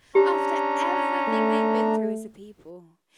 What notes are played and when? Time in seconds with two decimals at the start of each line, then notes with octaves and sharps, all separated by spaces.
0.15 C#4 D4 G4 A#5
1.29 A3